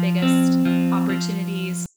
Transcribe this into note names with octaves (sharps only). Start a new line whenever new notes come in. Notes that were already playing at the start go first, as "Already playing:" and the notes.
Already playing: F3
C4
F3
F3